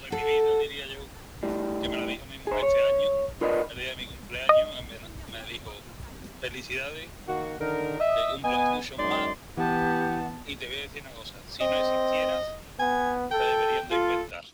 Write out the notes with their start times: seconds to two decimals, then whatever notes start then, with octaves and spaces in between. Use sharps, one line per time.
0.10 F#4 A4
1.43 A2 G3
2.47 G#4 C5
2.63 C#5
3.41 F4 A#4 B4 D5 D#5
4.49 D#5
7.27 D#3 A#3 F#4
7.59 D3 D#3 A#4
7.99 D#5 E5
8.43 B3 D#5 G#5
8.97 F#2 G#3 D#4 D5 C6
9.57 E3 B3 G4 F#5 A5
11.61 C4 D#5
12.80 B3 G#5
13.31 A4 G5
13.91 F4 A4